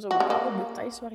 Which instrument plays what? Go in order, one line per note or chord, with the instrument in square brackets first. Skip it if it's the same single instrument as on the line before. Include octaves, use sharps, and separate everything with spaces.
[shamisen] F#4
C#3
A#3